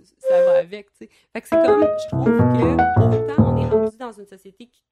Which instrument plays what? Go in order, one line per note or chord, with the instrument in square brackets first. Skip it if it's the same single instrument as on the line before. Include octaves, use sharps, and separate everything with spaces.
[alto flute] C5
[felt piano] E4
G#4
D#5
C2
A#3
B2
E2
F#5
A#1
A4
D#1
A3